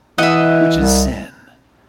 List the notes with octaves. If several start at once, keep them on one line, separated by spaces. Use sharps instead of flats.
E3 D#5 E5 F#5
C2